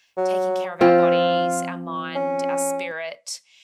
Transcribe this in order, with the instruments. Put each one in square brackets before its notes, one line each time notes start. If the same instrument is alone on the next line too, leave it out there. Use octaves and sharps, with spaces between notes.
[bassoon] F#3
[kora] F3 C4 [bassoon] F4
[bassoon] C#4